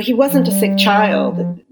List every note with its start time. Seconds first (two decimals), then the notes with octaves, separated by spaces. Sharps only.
0.29 F3
0.50 G3
0.91 G3
1.32 F3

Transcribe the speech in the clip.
he wasn't a sick child,